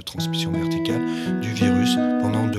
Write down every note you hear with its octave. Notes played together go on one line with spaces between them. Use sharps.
E3
E4
B3
F#3
B3
D#4
B3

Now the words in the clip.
transmission verticale, du virus pendant de